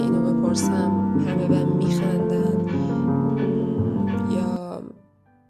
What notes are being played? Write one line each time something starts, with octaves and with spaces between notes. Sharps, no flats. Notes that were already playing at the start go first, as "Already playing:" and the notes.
Already playing: C#3 A#3
E3
E3
G2
G2
G2
A#3
D3
F3
D3
F3
F3
A3
A3
G2
F3
C#3
A#3
C#3
A3
A3
A3
A#2
G2
A#3
G2